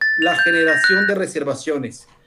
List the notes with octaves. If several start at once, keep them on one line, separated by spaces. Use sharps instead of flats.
A6
F7
G6
A#6
F#6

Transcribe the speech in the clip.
la generación de reservaciones.